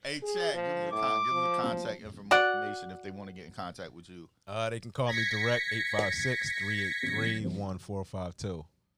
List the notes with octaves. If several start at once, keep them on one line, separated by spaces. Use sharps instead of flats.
G#4
F3
A2 D6
F3
F#4 D5 F#5
G#6 A#6 B6 C#7